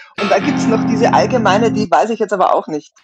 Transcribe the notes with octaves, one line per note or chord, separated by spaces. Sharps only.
F4 A4 A#4 C#5 D#5 E5
F2 G#2 C3 F3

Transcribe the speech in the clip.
Und da gibt's noch diese allgemeine, die weiß ich jetzt aber auch nicht.